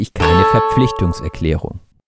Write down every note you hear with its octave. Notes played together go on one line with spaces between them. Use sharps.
A4 C#5 A5